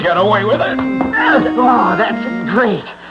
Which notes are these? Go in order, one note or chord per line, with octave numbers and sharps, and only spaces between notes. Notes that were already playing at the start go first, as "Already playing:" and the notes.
A#2
C4
D#4 F#4
F4
G#3 A#3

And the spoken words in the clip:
get away with it. Oh, that's great.